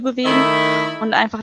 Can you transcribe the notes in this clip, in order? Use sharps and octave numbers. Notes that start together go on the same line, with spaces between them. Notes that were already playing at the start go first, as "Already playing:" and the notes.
D#3 A3 E4 D#5 E5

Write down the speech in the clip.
bewegen und einfach